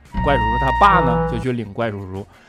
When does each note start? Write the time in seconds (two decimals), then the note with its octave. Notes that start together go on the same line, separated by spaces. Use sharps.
0.14 A#1 F#3 A#5
0.86 E3